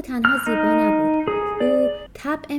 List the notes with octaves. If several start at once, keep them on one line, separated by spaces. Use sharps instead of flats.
F6
D#4
G#4
D5